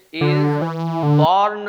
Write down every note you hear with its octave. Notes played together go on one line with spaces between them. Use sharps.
D3
E3
D3